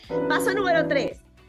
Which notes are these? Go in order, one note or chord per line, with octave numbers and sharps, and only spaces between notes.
F#2 E3 D4 B4
F#2 E3 D4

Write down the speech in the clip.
Paso número tres,